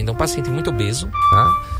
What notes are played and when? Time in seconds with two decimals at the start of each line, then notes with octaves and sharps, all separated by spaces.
0.14 F4
1.14 D6